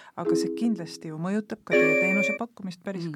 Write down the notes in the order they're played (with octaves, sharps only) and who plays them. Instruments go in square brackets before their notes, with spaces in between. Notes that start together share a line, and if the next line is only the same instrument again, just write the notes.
[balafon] C4 E4 G#4
[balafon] C4 F4 G#4 [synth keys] C#5 D5 A#6 [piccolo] D7